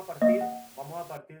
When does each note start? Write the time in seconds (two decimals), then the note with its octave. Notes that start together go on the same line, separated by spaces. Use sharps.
0.22 A#3 D#5
0.41 F#5